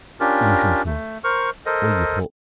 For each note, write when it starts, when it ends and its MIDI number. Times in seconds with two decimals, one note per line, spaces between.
0.20 0.82 61
0.20 0.82 62
0.20 0.82 65
0.20 0.82 67
0.20 0.82 70
0.86 1.18 57
1.24 1.50 70
1.24 1.50 72
1.24 1.50 85
1.24 1.50 89
1.66 2.19 69
1.66 2.19 70
1.66 2.19 72
1.66 2.19 75